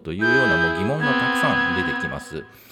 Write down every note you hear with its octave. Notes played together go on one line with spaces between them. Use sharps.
E4 G#4 G6
B3 C4 G#6